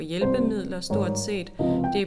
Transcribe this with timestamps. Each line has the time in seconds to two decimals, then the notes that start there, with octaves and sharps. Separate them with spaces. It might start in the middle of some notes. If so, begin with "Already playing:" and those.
0.21 C2 C3 G3 C5
0.90 G#2 D#3 G3 C#5
1.59 C#2 C3 F3 D#5
1.84 G5